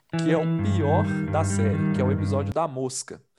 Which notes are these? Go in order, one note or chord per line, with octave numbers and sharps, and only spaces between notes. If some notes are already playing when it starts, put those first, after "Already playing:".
E3
E3
G2
D#3
G3
G2
G3
D#3
G2
G2